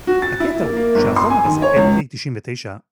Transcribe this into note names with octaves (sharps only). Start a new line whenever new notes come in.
F#4
A6
E4
A#3
A#3
G1
C6
G#5
D#3
C#5
C#2